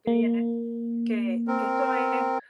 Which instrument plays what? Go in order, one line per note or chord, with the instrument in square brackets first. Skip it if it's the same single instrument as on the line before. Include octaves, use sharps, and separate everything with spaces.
[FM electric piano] A#3
[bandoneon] C4 A#4